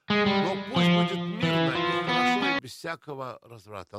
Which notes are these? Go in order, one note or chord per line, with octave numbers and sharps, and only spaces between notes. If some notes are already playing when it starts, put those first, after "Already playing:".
G#3
G3
F3
E3
F3
B3
C#4